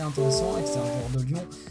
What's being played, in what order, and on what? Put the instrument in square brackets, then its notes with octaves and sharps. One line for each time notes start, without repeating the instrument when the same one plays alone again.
[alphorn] A3 [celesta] G4
[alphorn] D4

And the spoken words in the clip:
intéressant et que c'est un joueur de Lyon.